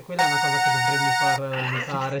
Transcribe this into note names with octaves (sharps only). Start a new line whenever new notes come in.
F#5 A#5